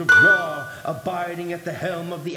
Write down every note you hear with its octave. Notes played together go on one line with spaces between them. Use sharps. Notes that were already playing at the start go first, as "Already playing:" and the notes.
D6 F#6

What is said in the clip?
of Ra, abiding at the helm of the